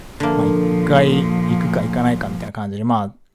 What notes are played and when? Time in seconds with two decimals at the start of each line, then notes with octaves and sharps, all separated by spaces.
0.20 A#2 D3 F3 A#3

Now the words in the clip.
まあ一回行くか行かないかみたいな感じで、まあ